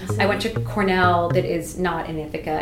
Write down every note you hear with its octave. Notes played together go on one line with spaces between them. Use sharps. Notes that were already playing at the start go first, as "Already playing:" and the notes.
G#2
A#2
G#2
C3